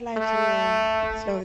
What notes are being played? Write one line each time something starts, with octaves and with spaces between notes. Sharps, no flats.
A3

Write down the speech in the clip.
like to uh, slow the